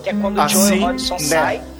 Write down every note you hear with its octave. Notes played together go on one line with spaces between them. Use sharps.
G#3
G#3
C4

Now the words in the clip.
Que é quando o Assim, Joel Hodgson né? sai